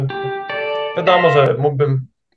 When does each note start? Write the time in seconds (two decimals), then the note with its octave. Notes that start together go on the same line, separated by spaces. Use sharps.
0.10 G4
0.49 A4 D5
1.07 E5 F5 A#5 C6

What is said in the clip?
Wiadomo, że mógłbym